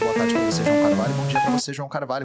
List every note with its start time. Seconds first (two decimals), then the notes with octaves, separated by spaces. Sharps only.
0.02 A4
0.16 A#3
0.35 E4
0.52 E2
0.66 D4
0.92 G2
1.06 C#3
1.35 G#5
1.48 B3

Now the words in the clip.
Boa tarde pra você, João Carvalho. Bom dia pra você, João Carvalho.